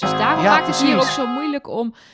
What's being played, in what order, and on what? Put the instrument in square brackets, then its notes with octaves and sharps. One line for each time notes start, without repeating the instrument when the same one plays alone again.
[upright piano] G#1 [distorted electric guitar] G#4 [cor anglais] C5 [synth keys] F#5 E6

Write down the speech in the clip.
Dus daarom Ja, maakt het hier ook zo moeilijk om